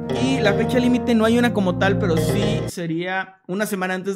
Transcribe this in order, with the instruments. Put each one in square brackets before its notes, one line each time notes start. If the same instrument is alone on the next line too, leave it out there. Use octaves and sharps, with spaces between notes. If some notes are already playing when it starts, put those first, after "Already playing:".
Already playing: [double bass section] F2 D#3 A#3
[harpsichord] C3
A#2
C3
[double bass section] A#1 A#2 F3 C4
[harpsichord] D#3
C3
D#3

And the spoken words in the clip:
Y la fecha límite no hay una como tal, pero sí sería una semana antes